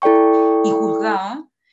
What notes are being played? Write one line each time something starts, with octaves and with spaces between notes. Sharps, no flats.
E4 A4 D5 G5 C#6